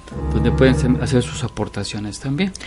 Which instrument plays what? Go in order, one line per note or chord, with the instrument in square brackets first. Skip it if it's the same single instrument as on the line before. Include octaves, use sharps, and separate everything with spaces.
[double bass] C#2 D#3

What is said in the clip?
donde pueden hacer sus aportaciones también.